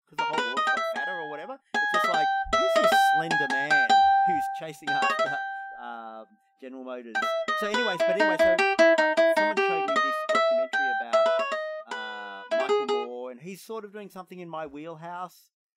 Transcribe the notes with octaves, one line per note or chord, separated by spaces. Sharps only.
A#4
A#4
B4
D#5
G5
E5
G#5
G#5
D#5
E5
G5
E5
D#5
E5
G5
G#5
G#5
G5
G5
G5
C#5
D#5
E5
G5
G5
E5
D#5
B4
E4
D#4
E4
G4
E4
D#4
E4
D#4
G4
E5
D#5
D#5
E5
G5
E5
B4
C#5
D#5
B4
E4
G4
G#4
G#4